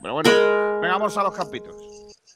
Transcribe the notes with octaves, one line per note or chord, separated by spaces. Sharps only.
G#3 A#4 B5